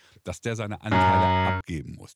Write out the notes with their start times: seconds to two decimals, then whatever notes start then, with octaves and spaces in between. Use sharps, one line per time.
0.91 F#2